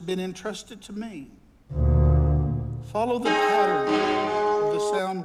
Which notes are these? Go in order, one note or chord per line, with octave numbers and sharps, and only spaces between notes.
D2 A#2
C4 D#4 G#4
G2 B2
G#3